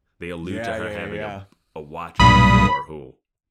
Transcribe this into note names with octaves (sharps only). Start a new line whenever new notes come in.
B1 G2 A#2 F#3 B5 D#6